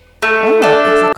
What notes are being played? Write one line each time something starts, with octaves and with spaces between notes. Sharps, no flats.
A3
D4 A4